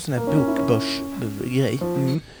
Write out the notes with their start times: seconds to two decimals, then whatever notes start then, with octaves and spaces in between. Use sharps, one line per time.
0.17 A#3
0.27 C#4
0.37 C#4
0.48 E4
0.58 C#4
1.81 F3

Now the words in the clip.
sån här bokbörsgrej, Mm.